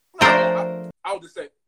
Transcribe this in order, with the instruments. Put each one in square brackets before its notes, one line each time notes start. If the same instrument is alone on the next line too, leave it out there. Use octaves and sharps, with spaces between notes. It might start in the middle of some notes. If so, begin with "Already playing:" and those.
[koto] F3 A3 D4 A#4 C5